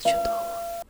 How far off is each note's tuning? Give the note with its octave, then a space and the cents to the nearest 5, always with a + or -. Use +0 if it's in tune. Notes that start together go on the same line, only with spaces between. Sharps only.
F5 -40